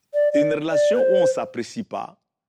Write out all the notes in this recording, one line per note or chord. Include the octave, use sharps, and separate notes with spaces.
D5
D5
D5
B4
C5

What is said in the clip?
une relation où on ne s'apprécie pas,